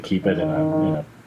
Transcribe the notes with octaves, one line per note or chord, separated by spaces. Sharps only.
D#3
D#3
D#3
D#3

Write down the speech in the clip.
keep it in a in a